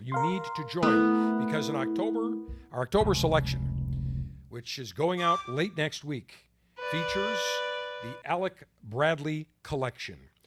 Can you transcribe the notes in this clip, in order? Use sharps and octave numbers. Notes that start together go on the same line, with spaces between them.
A#4 F5 C6
A3 B3 E4 A#4
F1 C#2
D6
B4 D5